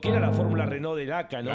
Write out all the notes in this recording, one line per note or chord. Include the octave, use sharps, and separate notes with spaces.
G#2 D#3 G#3 A3 B3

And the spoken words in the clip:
que era la Fórmula Renault de DACA, ¿no?